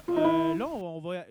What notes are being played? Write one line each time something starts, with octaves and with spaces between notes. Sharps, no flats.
F4
D#4
E4